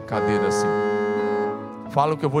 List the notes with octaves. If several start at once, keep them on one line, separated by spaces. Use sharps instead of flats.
G#2 G#4